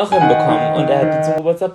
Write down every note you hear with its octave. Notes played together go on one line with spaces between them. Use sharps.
G#5
D#3 F#5
D#3
D#3
D#3